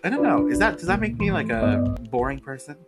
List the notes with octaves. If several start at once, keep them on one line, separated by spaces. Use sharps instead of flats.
D4 F4 B4 D5
C#2 A#2 A#3
A2 E3 C6
A3
D2 G2 B3 D5 D#5